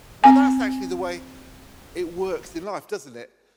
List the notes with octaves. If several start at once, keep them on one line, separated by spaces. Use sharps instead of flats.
C4 G#5